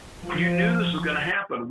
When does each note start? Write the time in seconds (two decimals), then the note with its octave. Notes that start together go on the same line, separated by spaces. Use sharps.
0.23 F3